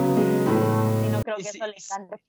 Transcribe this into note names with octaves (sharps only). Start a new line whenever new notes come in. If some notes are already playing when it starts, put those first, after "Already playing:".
Already playing: C#3 F#3 B3 B4
G#3
A2